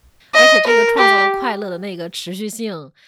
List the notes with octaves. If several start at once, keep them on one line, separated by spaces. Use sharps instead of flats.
D#5
A#4
G4